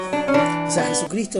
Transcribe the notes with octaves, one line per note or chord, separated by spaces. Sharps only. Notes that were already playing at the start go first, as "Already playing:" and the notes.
Already playing: F#3
D4
C#4
E3 D4
B3